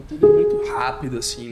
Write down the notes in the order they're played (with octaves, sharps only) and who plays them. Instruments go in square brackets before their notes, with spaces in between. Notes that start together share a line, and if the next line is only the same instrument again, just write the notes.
[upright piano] G#4